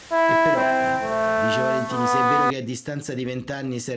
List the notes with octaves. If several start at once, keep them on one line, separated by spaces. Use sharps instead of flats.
E4
C4
A3
B3